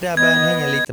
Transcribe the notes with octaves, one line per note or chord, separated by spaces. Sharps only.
B3 D#5 G#6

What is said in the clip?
där började han hänga lite